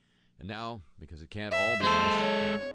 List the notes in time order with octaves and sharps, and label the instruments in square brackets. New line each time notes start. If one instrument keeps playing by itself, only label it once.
[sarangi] E5
[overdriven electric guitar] G#3 A4 [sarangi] C5
[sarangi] C#5